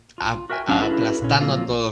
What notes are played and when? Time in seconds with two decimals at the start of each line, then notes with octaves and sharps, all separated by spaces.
0.18 F4
0.50 F#4 A#4 E5 G5 G#5
0.68 F#3 C#4 D4 F5
0.81 C#4 E4 F#4 G#4 A4 B4
1.22 A#2 C#4
1.41 F3 F#3 G#3 A#3 C4 F4